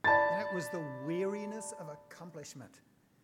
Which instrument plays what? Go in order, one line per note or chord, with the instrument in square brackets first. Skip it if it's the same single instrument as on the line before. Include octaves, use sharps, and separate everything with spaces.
[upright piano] D5 A5 B5 A6